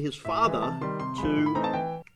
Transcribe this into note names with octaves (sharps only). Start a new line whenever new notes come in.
A2 E5
E3 G#3
C3 A5
D#3 G3 C6
C3 C6
F3 G#3 B5
A2
B5
E3 A3 C4 D#4 A#5
A5
E3 G5